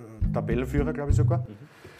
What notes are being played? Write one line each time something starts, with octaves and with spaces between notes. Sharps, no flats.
G#2 D#3
C2
B3 D4
G2 B2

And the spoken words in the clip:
Tabellenführer, glaube ich sogar. Mhm.